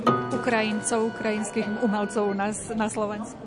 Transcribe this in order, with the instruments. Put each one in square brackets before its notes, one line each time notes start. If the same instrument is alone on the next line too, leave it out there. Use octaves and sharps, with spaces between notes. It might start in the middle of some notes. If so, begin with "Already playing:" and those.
[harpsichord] C2 G2 [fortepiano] B2 [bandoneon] A#3 B4 F#6 [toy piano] D#6